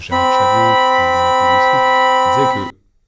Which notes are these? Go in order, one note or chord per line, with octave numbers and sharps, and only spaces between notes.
C4 B5